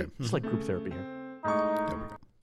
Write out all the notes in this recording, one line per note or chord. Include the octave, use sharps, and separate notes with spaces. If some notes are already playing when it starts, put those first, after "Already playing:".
C#3 A3
C4
A2 G#3 D#4 C#6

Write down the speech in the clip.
It's just like group therapy here. There we go.